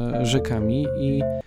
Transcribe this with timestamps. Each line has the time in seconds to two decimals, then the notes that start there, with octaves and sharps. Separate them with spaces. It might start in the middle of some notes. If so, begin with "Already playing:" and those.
0.13 A3 D5 F5
0.37 E2 A4
0.60 E2 C5
0.84 C3 C5
1.09 A3
1.20 C5 E5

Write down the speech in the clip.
rzekami i